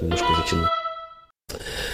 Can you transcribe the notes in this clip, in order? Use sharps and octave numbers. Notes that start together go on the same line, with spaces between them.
F4
B4
E5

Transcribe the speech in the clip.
немножко затянул.